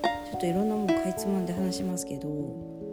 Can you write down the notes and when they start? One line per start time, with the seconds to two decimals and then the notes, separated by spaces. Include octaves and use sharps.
0.04 F5 A#5
0.88 E4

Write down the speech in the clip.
ちょっといろんなもんかいつまんで話しますけど